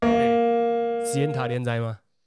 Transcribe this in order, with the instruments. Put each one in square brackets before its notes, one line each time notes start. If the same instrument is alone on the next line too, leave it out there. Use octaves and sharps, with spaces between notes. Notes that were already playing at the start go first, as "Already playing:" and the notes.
[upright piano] A#3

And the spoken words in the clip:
哎，实验塔连载吗？